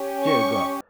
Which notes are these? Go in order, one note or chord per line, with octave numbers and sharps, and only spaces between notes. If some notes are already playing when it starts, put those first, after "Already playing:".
Already playing: C#4 G4
C#6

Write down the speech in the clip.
这个